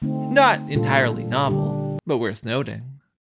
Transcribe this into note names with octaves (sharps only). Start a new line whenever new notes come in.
D3 A3 C4 D#4
A#2 G3 D4 F4 A4
D3 G3 D4 G4